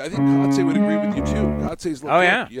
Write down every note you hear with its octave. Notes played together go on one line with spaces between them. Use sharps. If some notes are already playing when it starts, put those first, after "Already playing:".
C#3
G#3
D2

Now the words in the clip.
I think Kotsay would agree with you too. Kotsay's Oh, yeah.